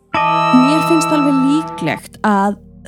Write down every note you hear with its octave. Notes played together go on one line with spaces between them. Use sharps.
E3 E4 D#5 A5 D6 E6 A#6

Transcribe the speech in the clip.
Mér finnst alveg líklegt að